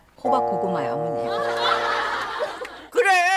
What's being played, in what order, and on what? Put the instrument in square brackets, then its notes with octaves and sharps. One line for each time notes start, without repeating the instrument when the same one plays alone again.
[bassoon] A#2 [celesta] F#5 G#5